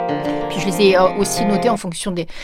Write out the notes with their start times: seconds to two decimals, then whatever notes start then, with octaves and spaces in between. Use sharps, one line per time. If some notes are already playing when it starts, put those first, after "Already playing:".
Already playing: F3 A#3 G4
0.09 D3
0.25 D3
0.41 A#3
0.57 C4
0.73 F3
0.89 G#3
1.05 F3
1.20 C3
1.37 F3
1.52 G#3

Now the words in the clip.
Puis je les ai euh, aussi notés en fonction des,